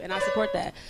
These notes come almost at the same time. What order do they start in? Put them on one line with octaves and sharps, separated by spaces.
D5 B4 C#5